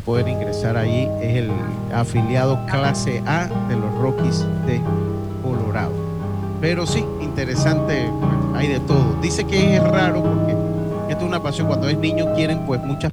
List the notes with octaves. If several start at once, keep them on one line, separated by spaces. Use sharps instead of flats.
G2 D#3 G3 G#4
G2 D#3 G3
A#2 G3 A#4
A#2 G3 G5
E5
A#2 G3
A#2 G3 A#4
G#4
A#4
G2 E3 G3 B4
B4
G#4
G2 E3 G3 G4
E4
E4
G2 E3 G3 G#4
B4
C#4
G2 E3 G3 B3
G4
G#4
E2 C#3 G3 G4
E4
E2 C#3 G3 D#4
C#4
E2 C#3 G3 C#4
E2 C#3 G3
G#2 E3 G3 D#4
C#4
E4
D#4
G#2 E3 G3 E4
A#3
B3
G#2 E3 G3 C#4
B3
C#4
G#2 E3 G3 D#4
E4
D#5
A#2 G3 E5
G5
E5
E5